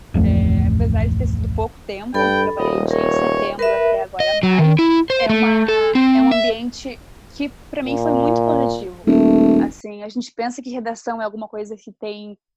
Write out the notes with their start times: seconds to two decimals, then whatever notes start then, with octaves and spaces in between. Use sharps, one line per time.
0.14 D1 A1 F2 A3
2.14 G2 A4 G5 B5
2.58 D#1 D#5
2.91 A#4 C#5
3.59 A#4 B4 E5
4.20 D#5
4.43 F#3
4.59 D#3
4.79 E4
5.10 C5
5.29 A3
5.68 A4
5.95 C4
6.31 E5
7.85 A#2
9.07 D#1 A3